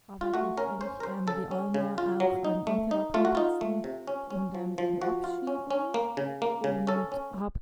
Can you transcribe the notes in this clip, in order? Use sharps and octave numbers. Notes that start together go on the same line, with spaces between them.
F4
A3 F#4
C#4 A#4
C#4 C5
A#4
C#4 C5
C#3 A4
C#4
C#3
F4
F#3
D#4
A3
D#4
A3 F4
F#4
D#4 F4
A3
C3
C#4
C#4
F3
F3
F3 F#4
F4
C#4
C#4
A#3
C#3
A#3
C#3
C#4 A4
C#4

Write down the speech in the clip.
arbeite ich ehrlich ähm, wie Alma auch an Antira-Kontexten und ähm, gegen Abschiebung und habe